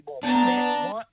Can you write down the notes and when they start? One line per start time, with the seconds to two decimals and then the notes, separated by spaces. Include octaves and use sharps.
0.23 B3 D4 A5 A#5